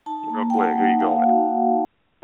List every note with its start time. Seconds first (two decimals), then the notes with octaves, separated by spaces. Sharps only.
0.06 D#4 A5
0.30 A#3
0.50 G5
0.54 A#3 F#5
0.78 D#4
1.00 D#4 F5
1.25 F#4
1.48 F#4